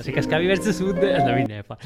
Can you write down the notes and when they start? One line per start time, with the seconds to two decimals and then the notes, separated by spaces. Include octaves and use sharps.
0.13 F3 C4 D#4 A#4
0.54 C5
0.85 C5
0.96 F#3 C#4 F4 C#5
1.17 F5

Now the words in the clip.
Se cascavi verso sud, andavi in Nepal.